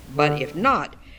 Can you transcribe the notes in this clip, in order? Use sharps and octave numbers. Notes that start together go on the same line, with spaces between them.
D3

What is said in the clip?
But if not,